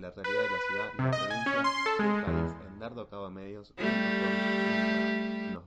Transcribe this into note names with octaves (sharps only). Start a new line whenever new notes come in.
B4
C3
D#5
G#5
C#4
C6
A4
G#3
E2
G3 A3 G4